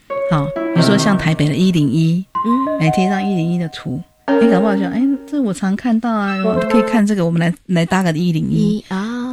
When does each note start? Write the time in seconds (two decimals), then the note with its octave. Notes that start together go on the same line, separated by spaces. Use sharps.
0.10 C#5
0.56 E4
0.75 C3 D#3
2.35 C6
2.67 D#5
2.87 F#5
4.28 C#4 A#4 C#5
6.26 E6
6.43 A3
6.55 C5
6.69 A4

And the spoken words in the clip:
好，比如说像台北的一零一，嗯，哎，贴一张一零一的图。哎，搞不好就哎，这我常看到啊，我可以看这个，我们来来搭个一零一啊。